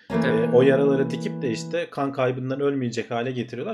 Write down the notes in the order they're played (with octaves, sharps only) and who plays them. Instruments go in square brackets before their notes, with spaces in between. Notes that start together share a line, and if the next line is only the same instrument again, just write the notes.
[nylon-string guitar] E3 A3 A#3 C#4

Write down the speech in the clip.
Tabii. Ee, o yaraları dikip de işte kan kaybından ölmeyecek hale getiriyorlar.